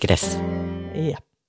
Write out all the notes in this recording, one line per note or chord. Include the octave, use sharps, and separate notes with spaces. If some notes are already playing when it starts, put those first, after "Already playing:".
F2 G3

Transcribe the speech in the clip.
gress. Ja.